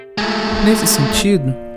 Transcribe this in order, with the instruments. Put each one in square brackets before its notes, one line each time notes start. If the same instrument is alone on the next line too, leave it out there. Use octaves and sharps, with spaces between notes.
[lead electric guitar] G#3 A3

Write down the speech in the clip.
Nesse sentido,